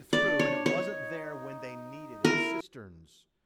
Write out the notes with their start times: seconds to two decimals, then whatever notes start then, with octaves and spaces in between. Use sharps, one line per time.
0.13 D5
0.26 D4
0.39 C#5
0.66 D#4 C#5
2.24 E4 A#4